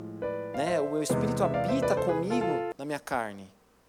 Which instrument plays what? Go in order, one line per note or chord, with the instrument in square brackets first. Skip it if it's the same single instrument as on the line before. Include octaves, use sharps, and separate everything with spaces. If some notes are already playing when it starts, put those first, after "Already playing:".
Already playing: [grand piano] A2 F3 G#3
B4 D5
F5
C5 E5
E2 C3 G#3 B3
E5
D5 F5
C5 E5
B4 D5
A4 C5
G#4 B4
F4 A4
F4 A4